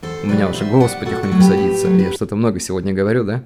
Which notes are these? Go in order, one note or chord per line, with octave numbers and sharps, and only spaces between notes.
E2 A4 C5
B2 G3 B4 D5
E2 C5 E5
B2 G3 D5 F#5
A2 F#4 A4
F#4 A4
F#3 A3
G4 B4
A2
F#3 A3
B4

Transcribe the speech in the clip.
У меня уже голос потихоньку садится. Я что-то много сегодня говорю, да?